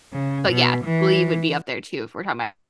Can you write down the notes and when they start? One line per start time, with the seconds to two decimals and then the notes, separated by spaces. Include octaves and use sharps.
0.13 C#3
0.48 B2
0.84 E3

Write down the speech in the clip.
but yeah, Glee would be up there too if we're talking about